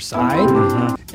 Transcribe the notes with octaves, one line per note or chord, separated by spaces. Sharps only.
E2 E4
C4
C3 G3
D4